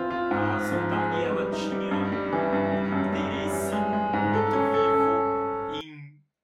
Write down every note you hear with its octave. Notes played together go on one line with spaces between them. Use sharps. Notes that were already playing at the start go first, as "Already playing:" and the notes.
Already playing: E3 B3 C4 F4
F4
G#2
G#2
F3
G#3
B3
G3
D#4
G3
G2
G3
E3
G2
G3
F#2
G3
G3
E3
G#3
G#3
G#2
A4
C#4
A4
C#4